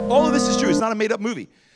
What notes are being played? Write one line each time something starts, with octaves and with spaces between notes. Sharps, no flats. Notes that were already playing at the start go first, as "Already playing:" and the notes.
Already playing: A#2 F3 G#3
B3
D4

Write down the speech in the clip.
All of this is true. It's not a made up movie.